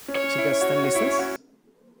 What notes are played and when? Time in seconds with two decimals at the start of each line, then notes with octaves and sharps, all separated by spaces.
0.08 C#4
0.15 C#5
0.24 C#4
0.38 E4
0.61 F#4
0.83 F#4
0.95 E4
1.06 C#4
1.19 F#4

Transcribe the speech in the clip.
Chicas, ¿están listas?